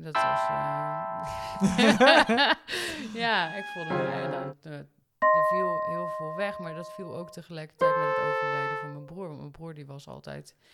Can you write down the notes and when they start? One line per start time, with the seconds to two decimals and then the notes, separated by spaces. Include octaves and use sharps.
0.15 E5 G5 A5 B5 C6 E6
3.26 G#5
3.90 C#3 F#3 C4 F4 G4
5.22 D#5 C6 A#6
7.81 A4 C5